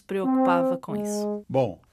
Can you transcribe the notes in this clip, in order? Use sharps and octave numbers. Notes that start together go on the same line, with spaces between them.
C4
G#3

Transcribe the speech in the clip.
preocupava com isso? Bom,